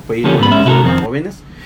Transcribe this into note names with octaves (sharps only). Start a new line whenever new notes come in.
D3 F3 A#3 C#4 G4 A4
G#2 B3 B5
G#3 C#4 E5
C3 E4 F#4 G4 A4 A#4
F2 D#3 C4